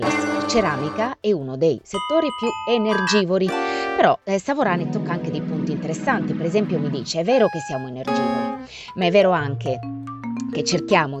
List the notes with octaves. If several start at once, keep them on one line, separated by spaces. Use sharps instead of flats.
G2 D4
B5 D#6 C7 F#7 G7
F#7
A5 D#7
B5 C6 D6 G6 G#6
C#6 F#6 A#6 B6 E7 G7
A#3 C#4 F4 G4 C#5 D5 F#5 A5
D3 E3 F#3 G#3 B3 D#4
G#5
A#3 C4 G#4 C#5
B5
A4
F5
A#2
F5
C#4
D6
A#3
C4
A#4
E4
C6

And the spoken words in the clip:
la ceramica è uno dei settori più energivori, però eh, Savorani tocca anche dei punti interessanti, per esempio mi dice è vero che siamo energivori, ma è vero anche che cerchiamo